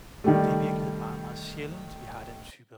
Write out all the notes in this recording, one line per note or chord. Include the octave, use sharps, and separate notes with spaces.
D#3 G3 A3